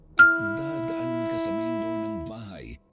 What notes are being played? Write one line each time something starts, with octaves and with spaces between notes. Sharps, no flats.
E4 F6